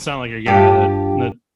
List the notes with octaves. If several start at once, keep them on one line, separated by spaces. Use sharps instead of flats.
G2 F4 G4